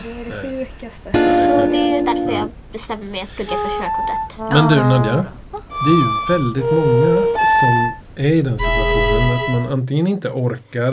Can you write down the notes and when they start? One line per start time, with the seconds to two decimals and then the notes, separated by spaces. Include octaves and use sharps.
1.14 A#3 B3 D4 D#4 F4 G#4
3.49 G#4
3.85 A5
4.38 A3
4.76 G#3
5.73 D6
6.60 A#4
7.38 A5
8.59 E1 G#4 E5 B5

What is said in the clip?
Det är det Nej. sjukaste. Ja, Så det är därför Ja. jag bestämmer mig att plugga för körkortet. Men du Nadja, det är ju väldigt många som är i den situationen att man antingen inte orkar